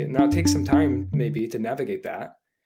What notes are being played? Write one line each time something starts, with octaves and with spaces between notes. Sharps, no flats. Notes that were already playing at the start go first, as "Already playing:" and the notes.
Already playing: D3
D4
F#2
D4
F#2 D4
D3